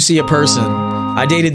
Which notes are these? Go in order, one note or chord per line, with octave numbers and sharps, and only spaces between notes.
G#2 G#3 C4 A#5 D#6